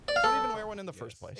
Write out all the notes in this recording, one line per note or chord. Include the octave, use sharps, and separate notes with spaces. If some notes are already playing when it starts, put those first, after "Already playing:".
D5
F5
A4